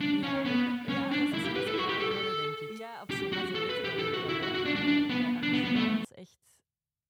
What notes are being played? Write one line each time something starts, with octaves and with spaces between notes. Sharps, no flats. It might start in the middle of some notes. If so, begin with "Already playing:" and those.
D4
C#4
B3
C#4
D4
E4
G4
B4
A4
E4
F#4
G4
A4
A4
G4
F#4
A4
B4
G4
A4
F#4
E4
F#4
F#4
D4
D4
D4
B3
D4
B3
B3
A3